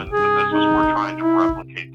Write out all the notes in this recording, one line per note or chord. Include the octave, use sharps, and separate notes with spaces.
G#4
D#4
E4